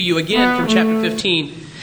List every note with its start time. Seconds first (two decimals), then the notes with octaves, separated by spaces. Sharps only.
0.35 B3
0.67 A3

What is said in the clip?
you again from chapter 15.